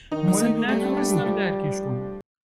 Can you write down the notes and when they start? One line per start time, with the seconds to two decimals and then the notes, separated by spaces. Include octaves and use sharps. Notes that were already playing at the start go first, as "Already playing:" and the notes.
0.12 D#3 D#4
0.40 D#4
0.69 G3 A3
0.97 D4
1.26 F3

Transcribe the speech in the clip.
مثلا نتونستم درکش کنم.